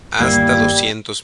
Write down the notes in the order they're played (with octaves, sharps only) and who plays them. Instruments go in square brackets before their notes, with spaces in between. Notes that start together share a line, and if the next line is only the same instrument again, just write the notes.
[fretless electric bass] G1 D#2 [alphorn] G3 [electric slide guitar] A#3 [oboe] E4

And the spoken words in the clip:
hasta 200